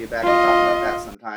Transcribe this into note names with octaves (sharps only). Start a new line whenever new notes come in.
F4 D#5